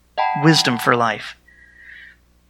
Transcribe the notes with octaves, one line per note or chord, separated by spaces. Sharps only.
D#5 F#5 G5 A5 B5